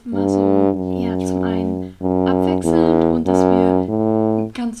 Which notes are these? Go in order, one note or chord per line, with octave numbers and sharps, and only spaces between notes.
G2
F#2
F#2
E2
F#2
A2